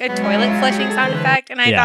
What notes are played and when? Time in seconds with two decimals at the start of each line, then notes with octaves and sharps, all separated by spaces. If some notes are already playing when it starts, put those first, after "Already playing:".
0.08 F#3 G#3 B3
0.23 C#4
0.39 E4
0.49 F4
0.59 F#4
0.70 G4
0.79 G#4
0.90 A4
0.99 D3 E3 C5
1.14 B4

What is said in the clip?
a toilet flushing sound effect, and I Yeah.